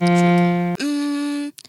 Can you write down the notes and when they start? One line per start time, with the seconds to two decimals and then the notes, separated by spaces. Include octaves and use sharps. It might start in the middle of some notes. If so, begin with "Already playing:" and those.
Already playing: F3